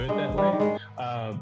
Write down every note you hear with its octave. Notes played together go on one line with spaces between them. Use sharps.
G2 G#3
G3
D#3 G3
G#3